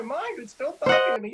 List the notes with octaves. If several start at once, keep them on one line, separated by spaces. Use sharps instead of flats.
C5 D#5 F#5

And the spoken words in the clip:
mind. It's still talking to me.